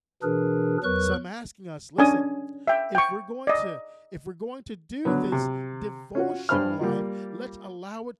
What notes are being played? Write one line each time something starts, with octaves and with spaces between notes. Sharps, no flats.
B2 E3 D4 G#4 A#4 B4
E2 F#3 A#4 B4 C#6 F#6
C#4 D4 G#5 D#6
E5 G5
G5 C#6
D5 D#5
D3 F#3 B3
C3
C#4 F4 F#4
G2 C5 B5 F6
G3 A#3 F4